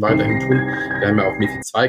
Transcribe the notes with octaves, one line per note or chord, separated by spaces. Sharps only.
C2 C3 D#3 C7
C7
A#6
G#6
A#6
G#6
G#6
A#6
C7
A#6